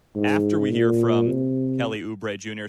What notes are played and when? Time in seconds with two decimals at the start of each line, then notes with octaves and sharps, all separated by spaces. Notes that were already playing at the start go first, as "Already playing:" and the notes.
0.15 G#2
0.71 A#2
1.27 C3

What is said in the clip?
after we hear from Kelly Oubre Jr.